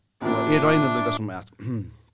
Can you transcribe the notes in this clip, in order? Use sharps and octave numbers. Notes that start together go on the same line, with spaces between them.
A1 A2 F3 A#3 D4